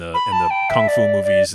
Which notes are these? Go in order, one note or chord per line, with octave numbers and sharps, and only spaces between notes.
B5
A5
G5
E5
D5
D5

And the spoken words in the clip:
the and the kung fu movies